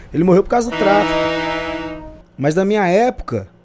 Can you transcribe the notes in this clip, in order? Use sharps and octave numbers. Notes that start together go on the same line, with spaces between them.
E3 D#4